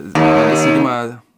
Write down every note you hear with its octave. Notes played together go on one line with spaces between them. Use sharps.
D#2